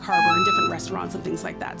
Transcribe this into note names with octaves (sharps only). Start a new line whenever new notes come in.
G#5
E6